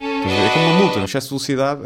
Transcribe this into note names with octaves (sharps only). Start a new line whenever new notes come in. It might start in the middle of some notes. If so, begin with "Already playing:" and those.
Already playing: C#4 A4
D4 F#4 B4 D#5